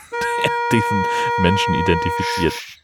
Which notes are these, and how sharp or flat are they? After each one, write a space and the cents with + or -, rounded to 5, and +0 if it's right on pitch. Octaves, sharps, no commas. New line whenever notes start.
A#4 +30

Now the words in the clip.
der diesen Menschen identifiziert.